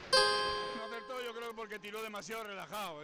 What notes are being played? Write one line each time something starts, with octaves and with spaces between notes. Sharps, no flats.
G#4 C5